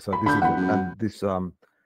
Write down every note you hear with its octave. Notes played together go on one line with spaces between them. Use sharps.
B5
D3 B5 G6
E2 F#5 B5
F#2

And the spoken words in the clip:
So this is and this um